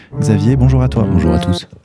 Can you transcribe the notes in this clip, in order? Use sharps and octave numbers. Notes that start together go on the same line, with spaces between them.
D3
C#2
G2
F3